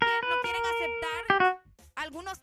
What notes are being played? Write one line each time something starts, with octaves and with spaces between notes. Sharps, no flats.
A#4
B4
A#4
G4
F#4